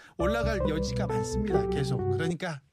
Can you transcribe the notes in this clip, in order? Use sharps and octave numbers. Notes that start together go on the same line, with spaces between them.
C2 D5
C2
C5
G3 B4
B2
B3 A4
C2
F#4
F#3 G4
C3
G2 F#4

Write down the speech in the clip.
올라갈 여지가 많습니다 계속. 그러니까